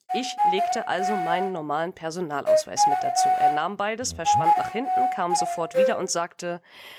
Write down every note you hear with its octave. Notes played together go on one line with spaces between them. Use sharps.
F#5
G#5
F5
F#5
F#5
D#5
G#5
F#5
F5
F#5
G#5
G#5
F#5
F#5
G#5
F#5
F5
C5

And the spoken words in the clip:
Ich legte also meinen normalen Personalausweis mit dazu. Er nahm beides, verschwand nach hinten, kam sofort wieder und sagte,